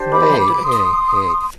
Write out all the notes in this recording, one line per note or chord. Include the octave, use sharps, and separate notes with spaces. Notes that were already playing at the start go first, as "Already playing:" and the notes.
Already playing: D4 G4 C5
B5 D6
B5 D6
D6
C6 D#6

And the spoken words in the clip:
No ei, ei, ei.